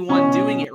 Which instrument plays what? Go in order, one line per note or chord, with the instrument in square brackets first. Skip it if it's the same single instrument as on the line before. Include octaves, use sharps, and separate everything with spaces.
[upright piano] B2 C#4